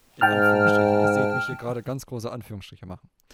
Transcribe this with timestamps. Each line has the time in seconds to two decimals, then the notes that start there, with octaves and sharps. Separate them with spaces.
0.21 G#2 G5 A5 F6